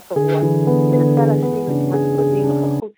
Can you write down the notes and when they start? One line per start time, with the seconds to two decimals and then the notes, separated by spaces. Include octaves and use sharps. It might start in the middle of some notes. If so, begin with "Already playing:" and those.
0.16 D3 G#4
0.42 E3
0.67 B3
0.92 B3
1.18 G#4
1.43 B3
1.68 C#3 D4
1.93 G#4
2.18 G#4
2.44 D4